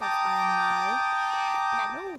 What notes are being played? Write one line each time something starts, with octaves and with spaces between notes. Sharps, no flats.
G5 A5 A#5 D6 D#6